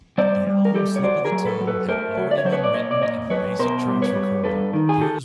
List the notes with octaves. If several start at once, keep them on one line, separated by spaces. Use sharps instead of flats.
G3 C5 D5
G3
A#4
G3 G4 A4
C#5
F#3 C5 D5
G#4 A#4
F#3
A4 B4
F#3
A4 B4
A3 A#4 C5
F#3
D5
C#5
F#3 C5
B4 C#5
D5
A#2 C#5 D#5
D5
A#2 C#5 D#5
F#3 B4 C#5
B2 A#4 C5
G3
B4 C#5
G3
G2 A4 B4
D#3
G#4
G4 A4